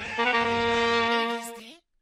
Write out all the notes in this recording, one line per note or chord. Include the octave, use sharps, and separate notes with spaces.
A#3
B3
A#3
A#3